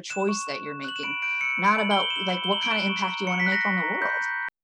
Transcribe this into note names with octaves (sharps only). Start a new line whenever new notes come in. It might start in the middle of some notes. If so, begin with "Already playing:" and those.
F#6 E7
C#6
C#6
F#6
F#6 F#7
E7
B5 D7
G6 D7
E6 C#7
B5
D7
B5 F#7
G7
G6
F#7
E7
E6 F#7
B5
G7
A#5 F#7
D7
F#6 E7
C#6
A#5
A#5 C#7
B6
F#6
A#6
C#6
A#5
B5 G6
G6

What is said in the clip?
choice that you're making not about like what kind of impact you want to make on the world.